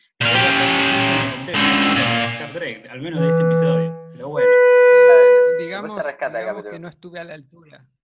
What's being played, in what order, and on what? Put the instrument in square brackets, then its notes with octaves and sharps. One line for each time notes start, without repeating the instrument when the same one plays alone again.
[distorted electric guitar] A#2 F5
C#4 G4
C#2 D3
A#2
[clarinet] E3
B4